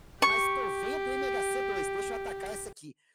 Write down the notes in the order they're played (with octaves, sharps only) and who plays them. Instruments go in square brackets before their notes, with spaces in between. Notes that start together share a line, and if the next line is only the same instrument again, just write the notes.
[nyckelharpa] G4 [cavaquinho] C#6